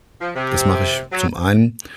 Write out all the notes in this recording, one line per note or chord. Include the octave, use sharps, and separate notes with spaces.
F3
C3
F#3